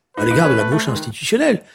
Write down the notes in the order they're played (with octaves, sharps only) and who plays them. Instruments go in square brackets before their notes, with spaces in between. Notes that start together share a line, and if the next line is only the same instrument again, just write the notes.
[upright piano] D#4 [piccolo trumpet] B4
[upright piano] D#4
C#4
A3
A3
G#3
D#3